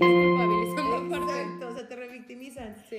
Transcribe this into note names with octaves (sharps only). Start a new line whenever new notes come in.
F3 C6